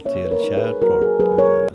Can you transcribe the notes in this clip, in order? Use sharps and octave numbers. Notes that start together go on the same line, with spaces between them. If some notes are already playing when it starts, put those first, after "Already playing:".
A#3 C#5 E5
B4
A#4 C#5
D#4
G#4 B4
F#3 F#4 A#4
G#4
F#3 G#4 B4
A#4 C#5